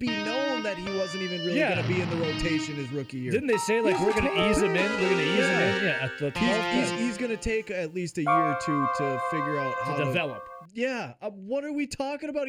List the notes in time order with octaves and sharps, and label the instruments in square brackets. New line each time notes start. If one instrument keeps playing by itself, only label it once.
[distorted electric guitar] D#4
D5
A#2 G3
D2 G#2
D#4
[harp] A#5 [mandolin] E6
[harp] E5 G#5 D#6 [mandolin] G5 F6
[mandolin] G4 C#5 A#5
[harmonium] A4 D#5
[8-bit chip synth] C#4 G#4 B4 [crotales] F6 B6 D#7
[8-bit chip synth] C4 G4 A#4 [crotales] E7 F7
[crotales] A6 F#7
G6 G#6 C#7
F#6 G6 A#6
[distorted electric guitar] F3
[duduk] C5 [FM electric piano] F5 C#6 D6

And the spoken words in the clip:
be known that he wasn't even really Yeah. going to be in the rotation his rookie year Didn't they say like we're gonna 12th ease him in? We're gonna ease him Yeah. in. Yeah, at the twelfth he's, pick he's going to take at least a year or two to figure out how to to develop. Yeah, uh, what are we talking about?